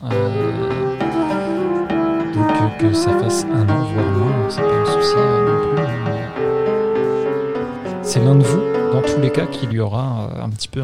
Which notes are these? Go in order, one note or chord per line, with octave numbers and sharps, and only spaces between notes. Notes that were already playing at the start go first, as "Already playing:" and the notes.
C3 B4
G#4
E3
G4
C3
G4
D2 E4
E4
D#4
G3
E4
E3 F#4
F4
D2 E4
E3
D#4
D2
E3 E4
E4
F4
G3
F#4
F4
E3
E4
D#3 D#4
E4
C3
F#4
G#3
G4
E2 G#4
E2
G#3
D#3
E2
E2
C3 A4
G#3
C3
C#3
B3
F#3
G#4
F#3 A4
C#3
B3
D4
C#3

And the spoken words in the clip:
euh, donc euh, que ça fasse un an, voire moins, c'est pas un souci euh, non plus. hein. C'est l'un de vous, dans tous les cas, qui lui aura euh, un petit peu